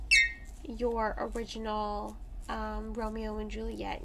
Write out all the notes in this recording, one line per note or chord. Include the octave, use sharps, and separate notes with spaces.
A#6 C7 C#7 E7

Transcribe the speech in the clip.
your original um, Romeo and Juliet.